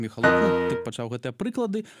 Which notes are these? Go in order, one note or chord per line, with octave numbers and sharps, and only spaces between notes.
F2 A#4 D#5 F#6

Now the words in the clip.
мехалок Ну ты пачаў гэтыя прыклады